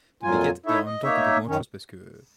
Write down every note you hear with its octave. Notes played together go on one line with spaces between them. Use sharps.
F2 A#2 F#3 F4 G#5
D#4 E4 A4 C#5 E5
D#5
A#3 D#4 C#5 E5
F#2 D#3 C#4